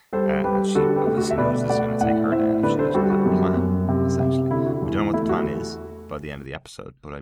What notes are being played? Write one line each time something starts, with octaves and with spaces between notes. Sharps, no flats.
G3 A4 C5
G3 G4 B4
D3 F#4 A4
G4 B4
A3
F#4
E5
B2 B4 D5
A3 D5 F#5
A2 D5 F#5
A2 C5 E5
D3 B4 D5
A4 C5
G3 F#4 A4
F#4
F#2
F#2
C3
C3
D3 E4
F#4
E2
A3 E4
F#4